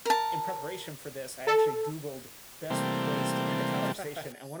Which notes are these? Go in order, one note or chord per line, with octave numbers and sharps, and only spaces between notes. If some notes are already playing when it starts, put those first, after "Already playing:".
A#4 A5
A4
C3 E3 G3 A3 A#3 C4